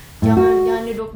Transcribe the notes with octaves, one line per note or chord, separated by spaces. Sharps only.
A2
F#4